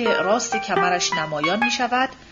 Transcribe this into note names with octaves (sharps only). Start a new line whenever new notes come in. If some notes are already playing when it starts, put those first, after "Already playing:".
A#4
G5
G4
B5
C#6
G#5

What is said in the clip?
راست کمرش نمایان می شود